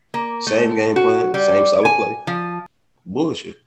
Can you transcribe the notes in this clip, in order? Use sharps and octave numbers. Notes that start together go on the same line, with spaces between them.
A#3
A3
F#4
G3
G#5
F3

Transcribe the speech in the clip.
Same game plan, same solid play. Bullshit.